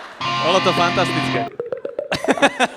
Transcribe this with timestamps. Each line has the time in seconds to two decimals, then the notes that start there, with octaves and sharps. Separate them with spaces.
0.21 C3 F4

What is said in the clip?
Bolo to fantastické.